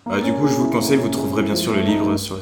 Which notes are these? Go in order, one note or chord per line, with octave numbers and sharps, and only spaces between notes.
A#3
C#4
G#4
E4
A#3
C#4
G#4
E4
F3
A3
D#4